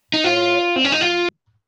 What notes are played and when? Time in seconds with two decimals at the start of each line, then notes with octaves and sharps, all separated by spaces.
0.14 D#4
0.24 F4
0.76 C4
0.85 C#4
0.92 D#4
1.01 F4